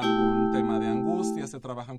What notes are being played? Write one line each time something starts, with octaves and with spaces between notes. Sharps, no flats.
A3 E4 G4 G5